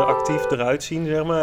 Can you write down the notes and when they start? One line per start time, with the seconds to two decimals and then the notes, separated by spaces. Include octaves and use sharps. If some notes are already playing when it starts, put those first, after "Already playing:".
Already playing: G4 C5 G5 B5 D6
0.09 A4
0.29 B4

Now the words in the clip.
actief eruit zien, zeg maar.